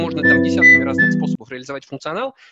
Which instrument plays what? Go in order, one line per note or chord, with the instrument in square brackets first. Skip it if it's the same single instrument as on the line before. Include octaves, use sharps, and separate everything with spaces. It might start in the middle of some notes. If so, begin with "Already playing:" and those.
Already playing: [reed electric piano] G2 F#3 C4 E4 B4
[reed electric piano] G2 F#3 C4 E4 B4 [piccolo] A6
[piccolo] B6
[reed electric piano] E3 G3 B3 [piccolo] A6